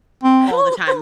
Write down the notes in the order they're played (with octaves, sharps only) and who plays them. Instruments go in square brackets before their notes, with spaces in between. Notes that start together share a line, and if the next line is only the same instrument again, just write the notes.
[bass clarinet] C4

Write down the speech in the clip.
all the time.